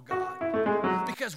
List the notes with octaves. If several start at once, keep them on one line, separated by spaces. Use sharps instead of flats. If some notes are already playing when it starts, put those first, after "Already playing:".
F#4
E4
A3
G#3
F#3